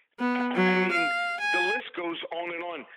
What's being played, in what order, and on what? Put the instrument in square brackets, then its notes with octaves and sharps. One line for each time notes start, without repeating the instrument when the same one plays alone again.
[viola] B3
F#3
F5
G#5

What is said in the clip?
I, I mean, the list goes on and on.